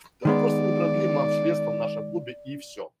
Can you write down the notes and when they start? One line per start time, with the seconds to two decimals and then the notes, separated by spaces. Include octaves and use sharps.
0.25 D#3 G#3 B3 D5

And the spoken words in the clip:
то мы просто не продлим вам членство в нашем клубе и все.